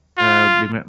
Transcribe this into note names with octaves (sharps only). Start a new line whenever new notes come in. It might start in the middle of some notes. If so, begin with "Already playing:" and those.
F4